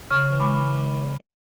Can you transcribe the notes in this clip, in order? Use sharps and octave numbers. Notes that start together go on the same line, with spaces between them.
C#3 C#6 F6
G#3 B5 D6